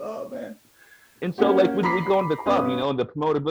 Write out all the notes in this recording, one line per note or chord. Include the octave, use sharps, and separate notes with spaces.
A#3 C#4 F#4 G4
A#5 B5 D6 B6 C7
G1 C#4 B4 D#6